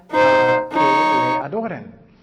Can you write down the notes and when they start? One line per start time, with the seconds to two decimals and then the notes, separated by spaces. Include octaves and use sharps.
0.12 D#4 C5
0.73 D#4 C#5